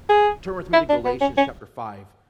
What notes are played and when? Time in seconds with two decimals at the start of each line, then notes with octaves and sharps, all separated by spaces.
0.09 G#4
0.73 E4
0.89 D4
1.05 B3
1.21 C#4
1.37 C#4